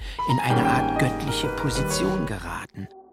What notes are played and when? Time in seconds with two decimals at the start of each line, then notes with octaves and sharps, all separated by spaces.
0.19 B5
0.29 A#5
0.39 G#5
0.49 G#1 G#2 G3 A#3 C#4 G5
0.65 G5
0.80 G#5
0.96 D#5
1.28 A#4
1.43 B4
1.59 A#4
1.75 D#2 D#3 G3 B4
1.91 C#5